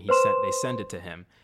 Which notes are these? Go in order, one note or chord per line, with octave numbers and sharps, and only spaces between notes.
B4 C5 C6 E7